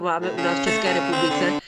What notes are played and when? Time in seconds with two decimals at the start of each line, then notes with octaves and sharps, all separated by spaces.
0.21 A2
0.37 C#3
0.66 A3
0.85 C#3
1.12 C4
1.30 D3